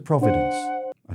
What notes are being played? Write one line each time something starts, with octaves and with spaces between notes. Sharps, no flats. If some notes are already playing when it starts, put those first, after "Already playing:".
D4 C5 F#5